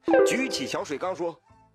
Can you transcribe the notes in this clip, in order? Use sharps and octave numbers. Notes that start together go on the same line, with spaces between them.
E4 G4 B4 C5 G5